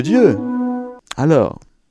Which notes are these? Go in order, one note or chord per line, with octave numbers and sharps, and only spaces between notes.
D#4
C#4
B4
B3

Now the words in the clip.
Dieu. Alors,